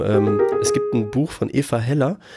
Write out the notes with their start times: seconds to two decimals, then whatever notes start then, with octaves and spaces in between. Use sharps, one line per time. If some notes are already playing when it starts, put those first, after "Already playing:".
0.13 G4
0.27 G#4
0.39 G4 A#4
0.52 G#4
0.66 G#4